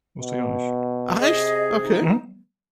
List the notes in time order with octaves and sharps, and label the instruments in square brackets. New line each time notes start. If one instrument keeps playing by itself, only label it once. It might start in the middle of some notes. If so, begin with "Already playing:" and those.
[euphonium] B2
[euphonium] C3 [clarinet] G#4 [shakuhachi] D#5
[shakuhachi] D#4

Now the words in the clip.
Wusste ich auch nicht. Ach, echt? Okay. Mhm.